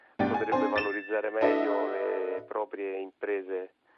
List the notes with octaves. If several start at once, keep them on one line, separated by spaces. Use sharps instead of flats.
A1 G2 B2 D5 G5 A6
G#5
C4 D4 C5 G#5
A6 E7
D4 F#4 A4 B4 D#5 E5